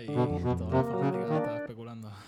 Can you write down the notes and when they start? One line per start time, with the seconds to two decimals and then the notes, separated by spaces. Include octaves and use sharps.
0.08 D3
0.16 B2
0.30 F2
0.44 B2
0.51 F2
0.72 C3 A#3
0.93 F#3
1.00 C#3
1.14 A#3
1.29 D#3
1.36 D4